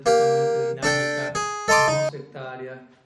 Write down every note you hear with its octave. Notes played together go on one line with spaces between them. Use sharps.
A#3 G4
D4 A4 G5
G#4
A4 D#5 A#5 C6 D6
D#4